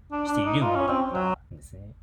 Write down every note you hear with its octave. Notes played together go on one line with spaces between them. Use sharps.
D4
D4
D#4
F4
C#4
C4
F#3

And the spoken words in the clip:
しているものだったんですね。